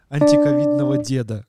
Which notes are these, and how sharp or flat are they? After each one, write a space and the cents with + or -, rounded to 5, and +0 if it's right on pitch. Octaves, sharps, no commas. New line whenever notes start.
D4 +10 D5 +0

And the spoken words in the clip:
антиковидного деда,